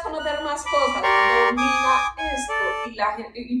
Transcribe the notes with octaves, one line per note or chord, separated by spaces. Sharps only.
F#6
B5 D6
G4 A#4 D5 A#5 C6 C#6
G#5 D6 D#6
G#5
A4 D5